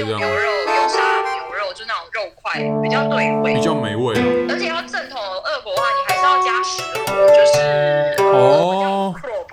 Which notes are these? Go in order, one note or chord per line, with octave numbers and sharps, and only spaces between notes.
G#4 E5
D#4 F4 A4 A5 C#6 D#6
F#4 G4 A4 A#4
G5 C6
D3 A3
F3 B3
C#5
F#4
E5
A4
G3
A4
D3
G3